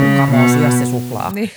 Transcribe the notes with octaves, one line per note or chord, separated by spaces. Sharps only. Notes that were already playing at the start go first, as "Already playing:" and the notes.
Already playing: C#3
B2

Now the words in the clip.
kuin mm. come on, syö se suklaa niin,